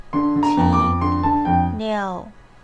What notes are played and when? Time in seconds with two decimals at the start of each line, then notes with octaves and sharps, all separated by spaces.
0.13 D3 C6
0.36 D3
0.43 A#5
0.57 F2
0.73 D6
0.79 F2
1.01 D3 C6
1.23 D3 A5
1.45 F2 G5